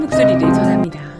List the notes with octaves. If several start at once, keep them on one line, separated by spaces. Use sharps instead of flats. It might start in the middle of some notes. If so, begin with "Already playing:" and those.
C3 D#5
F3 G#3 C4